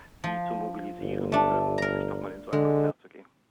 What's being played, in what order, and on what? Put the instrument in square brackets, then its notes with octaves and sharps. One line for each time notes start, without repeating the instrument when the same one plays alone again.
[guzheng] F3
[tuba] G1
[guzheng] A3 D4
A#4 A#5
[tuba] D3 [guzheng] G#3